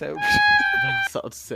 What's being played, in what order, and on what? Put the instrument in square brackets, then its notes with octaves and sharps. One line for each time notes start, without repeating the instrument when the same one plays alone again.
[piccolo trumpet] G#5
G5